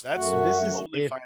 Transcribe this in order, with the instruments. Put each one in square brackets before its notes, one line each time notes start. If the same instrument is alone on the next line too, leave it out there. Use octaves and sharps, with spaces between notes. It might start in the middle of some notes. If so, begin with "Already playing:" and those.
[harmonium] F#2 A3 F#4 F#5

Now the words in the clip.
That's And this is Totally if fine.